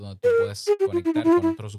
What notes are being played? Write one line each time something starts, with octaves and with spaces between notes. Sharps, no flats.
B4
A#4
G#4
G4
F4
E4
D#4
E4
F4
E4